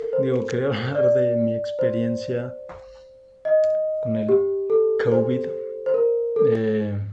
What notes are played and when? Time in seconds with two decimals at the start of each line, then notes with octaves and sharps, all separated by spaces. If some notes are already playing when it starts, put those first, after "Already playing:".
Already playing: A4 A#4
0.13 C5
0.95 D5
1.79 C5
3.45 D#5
4.29 G4
4.70 A4
5.12 C5
5.86 C5
5.94 A#4
6.36 A4